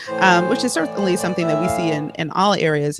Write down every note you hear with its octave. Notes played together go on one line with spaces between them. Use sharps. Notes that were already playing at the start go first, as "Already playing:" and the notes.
A2 E3 C5
A2 E3 D5
C5
D5
A2 E3 E5
F5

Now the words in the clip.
um, which is certainly something that we see in, in all areas.